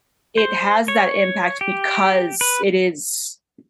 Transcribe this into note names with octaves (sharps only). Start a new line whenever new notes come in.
C5
C#5
G4
B4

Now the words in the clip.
it has that impact because it is